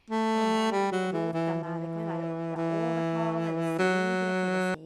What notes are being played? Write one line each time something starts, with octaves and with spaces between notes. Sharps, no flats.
A3
G3
F#3
E3
E3
E3
E3
F#3